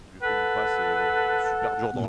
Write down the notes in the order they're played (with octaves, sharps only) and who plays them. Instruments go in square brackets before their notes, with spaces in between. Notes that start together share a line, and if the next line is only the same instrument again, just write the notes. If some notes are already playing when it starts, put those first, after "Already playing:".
[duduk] A4 [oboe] B4 [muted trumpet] F#5